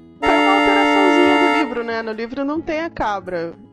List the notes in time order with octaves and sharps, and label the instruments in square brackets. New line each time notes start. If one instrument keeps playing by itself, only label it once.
[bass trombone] D4 [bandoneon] A4 F5 A#5